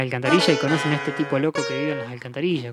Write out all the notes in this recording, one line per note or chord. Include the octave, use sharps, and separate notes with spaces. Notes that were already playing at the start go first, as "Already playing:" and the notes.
C#4 D4 E4
C#4 A4 B4
C#3 B3
A#4 C#5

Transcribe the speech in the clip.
alcantarilla y conocen a este tipo loco que vive en las alcantarillas,